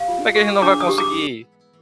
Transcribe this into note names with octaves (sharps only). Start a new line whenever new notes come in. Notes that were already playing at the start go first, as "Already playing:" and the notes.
Already playing: G4 F5
F4
G#4
D4 D6
D#6
G4
D6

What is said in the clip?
como é que a gente não vai conseguir